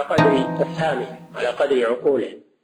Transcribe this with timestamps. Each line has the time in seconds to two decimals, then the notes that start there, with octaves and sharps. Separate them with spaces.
0.18 E3 F3 C4 D#4